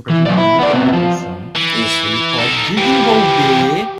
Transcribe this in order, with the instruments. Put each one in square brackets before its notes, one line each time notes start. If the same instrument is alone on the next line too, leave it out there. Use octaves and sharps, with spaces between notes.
[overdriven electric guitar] E3
F#2 D5
E4
B3 D5
C3 B3
F3
[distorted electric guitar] E3
D#4 A4
[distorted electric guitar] E3 F3 [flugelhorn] G4